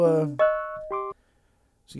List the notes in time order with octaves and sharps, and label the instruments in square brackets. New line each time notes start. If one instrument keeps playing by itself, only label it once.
[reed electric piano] D4
[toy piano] D#5 [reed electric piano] C#6 E6 F#6
[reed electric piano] G4 C6 D6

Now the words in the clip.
uh so